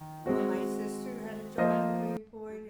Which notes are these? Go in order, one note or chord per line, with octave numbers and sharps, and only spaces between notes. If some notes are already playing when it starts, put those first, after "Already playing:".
Already playing: D#3
G#3 C4 F#4
F3 A#3 F4 C5 D#5